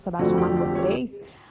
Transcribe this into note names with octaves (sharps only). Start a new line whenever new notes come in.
F2 D3 F3 A3 F#4
G4
G4
C#5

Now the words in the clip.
Sebastião na rua 3.